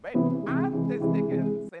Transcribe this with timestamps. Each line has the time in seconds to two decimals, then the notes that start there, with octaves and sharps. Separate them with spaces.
0.14 C3 E3 B3 E4
0.43 C3 E3 G#3
0.71 C3 E3 G#3
1.00 C3 E3 G#3
1.28 C3 E3 G#3